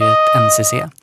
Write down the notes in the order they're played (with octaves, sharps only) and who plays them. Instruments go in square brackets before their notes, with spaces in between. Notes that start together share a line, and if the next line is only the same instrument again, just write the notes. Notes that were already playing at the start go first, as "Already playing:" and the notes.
Already playing: [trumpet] D#5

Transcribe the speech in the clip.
ju ett NCC.